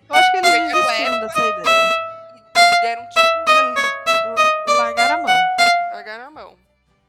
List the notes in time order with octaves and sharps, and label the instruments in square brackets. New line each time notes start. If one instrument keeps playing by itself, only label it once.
[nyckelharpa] F#5
F5
D#5
E5
D#5
E5
F5
E5
D#5
C#5
E5
D#5
D5
F5
F#5
F5